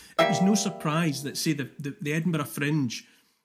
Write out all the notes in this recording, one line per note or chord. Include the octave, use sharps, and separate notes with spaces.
G3 A#3 G4 E5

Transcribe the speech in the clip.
it was no surprise that say the, the, the Edinburgh Fringe,